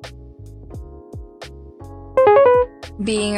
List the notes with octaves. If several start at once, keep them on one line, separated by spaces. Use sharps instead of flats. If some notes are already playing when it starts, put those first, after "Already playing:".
C5
G#4
C#5
B4